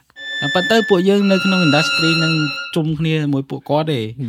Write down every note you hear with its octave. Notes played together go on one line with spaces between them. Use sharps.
A6
E6 F6